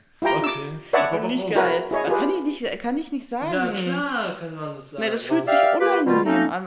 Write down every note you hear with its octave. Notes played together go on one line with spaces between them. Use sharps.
E4 F4 G4 G5 A#5
D6 E6
B4 C#5 D5 E5 F#5 A5
E4 F#4 G#4 A#4 B4 C#5
E4 G#4 C#5 D#5
F4 G4 G#4 B4
C3
G4 D5 E5 F5
A#3 F4 G4 B4
B2 D#3 G3 F4
A3 A#3 C4 C#4 D#4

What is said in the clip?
Okay, aber Und nicht geil. Kann ich nicht, kann ich nicht sagen. Ja, klar kann man das sagen. Nee, das fühlt sich unangenehm an.